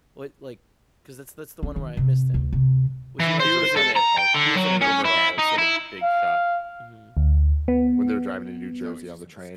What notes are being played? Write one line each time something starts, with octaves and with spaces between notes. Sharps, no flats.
C#4
D#3
C3
D2
C3
E3
C5
A4
A#5
G5
D3
F#3
C#4
E4
D#4
E4
F5
D2
B3